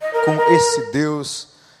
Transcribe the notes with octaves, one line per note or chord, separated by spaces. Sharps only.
D#5
A#4
D#5
A#4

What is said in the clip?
com esse Deus,